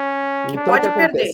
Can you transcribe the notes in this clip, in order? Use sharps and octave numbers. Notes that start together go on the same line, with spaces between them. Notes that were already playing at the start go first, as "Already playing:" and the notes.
Already playing: C#4
D4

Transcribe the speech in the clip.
Então, pode o que acontece?